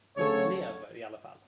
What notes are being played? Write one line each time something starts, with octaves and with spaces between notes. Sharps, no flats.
D2 C#3 F#3 A4 C#5